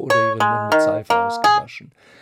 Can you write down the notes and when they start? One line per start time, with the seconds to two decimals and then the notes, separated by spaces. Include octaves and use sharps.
0.10 C#5
0.40 G#3
0.72 D#3
1.10 A#3
1.44 G#4